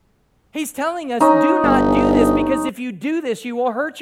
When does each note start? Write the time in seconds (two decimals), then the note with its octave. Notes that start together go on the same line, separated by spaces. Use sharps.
1.21 C#4 D#4 E6
1.63 G1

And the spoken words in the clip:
He's telling us, Do not do this because if you do this, you will hurt